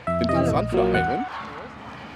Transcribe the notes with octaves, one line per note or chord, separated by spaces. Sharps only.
F2 E5
C3 E3 D#5
A#1
A#2 F#3 A#3
E2 F#5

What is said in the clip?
interessant für einen.